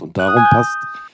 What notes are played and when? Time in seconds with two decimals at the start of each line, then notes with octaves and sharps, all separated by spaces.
0.19 F#6
0.28 D#6
0.36 G#5
0.45 G6